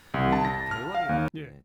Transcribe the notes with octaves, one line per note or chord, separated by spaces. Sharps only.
C2
A5
A#6
F6
F5
D#2